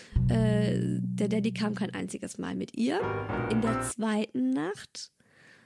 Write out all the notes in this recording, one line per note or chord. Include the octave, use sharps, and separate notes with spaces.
B2 F#3
G#1 B2 G3 F#4 A#4
A#1 G#2 B2 D#3 A#4
C3 C4 E6